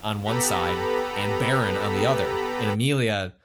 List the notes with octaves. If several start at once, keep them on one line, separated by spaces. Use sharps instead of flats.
B3 G4 A4 B4 A#5 B5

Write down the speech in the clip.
on one side and Baron on the other. And Amelia